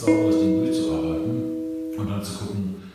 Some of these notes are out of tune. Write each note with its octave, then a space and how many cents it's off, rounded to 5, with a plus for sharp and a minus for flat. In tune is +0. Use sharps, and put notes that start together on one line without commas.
D#4 +45 B4 +0